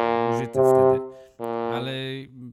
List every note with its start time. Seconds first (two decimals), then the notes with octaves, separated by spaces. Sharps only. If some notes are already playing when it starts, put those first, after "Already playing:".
Already playing: A#2
0.55 C3
1.40 A#2